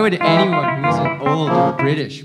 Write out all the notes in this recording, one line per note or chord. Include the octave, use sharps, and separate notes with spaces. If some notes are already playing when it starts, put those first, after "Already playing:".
E3 G#3 E4 F4
G4
F4
F4
E4
G2 E3 A#3 F4
E4
C4
C#3 F3 A#3 E4
E4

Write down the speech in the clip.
would anyone who isn't old or British